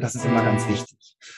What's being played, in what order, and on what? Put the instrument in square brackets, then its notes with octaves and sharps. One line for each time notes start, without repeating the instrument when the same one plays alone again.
[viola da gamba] A#2 A#3 G4 [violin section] B3 E4